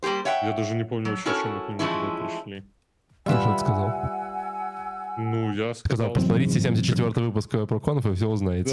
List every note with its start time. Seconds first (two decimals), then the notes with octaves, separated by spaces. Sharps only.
0.03 G3 A#3 B3 G4 C5
0.25 C#5 E5 F#5 G5
1.05 F#3
1.25 C#4 E4 F#4 A4 A#4 C#5
1.79 E3 F3 G#3 A3 C#4 E4
3.26 G3 F4 B4 E5 F#5 G#5 B5 E6
6.16 G2 B2 E3 F#3 C4